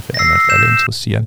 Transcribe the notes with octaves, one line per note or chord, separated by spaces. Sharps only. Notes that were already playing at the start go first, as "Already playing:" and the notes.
A#6
E6 C7
G6 E7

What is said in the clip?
für NFL interessieren.